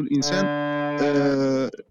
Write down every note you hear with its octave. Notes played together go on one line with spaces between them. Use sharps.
D3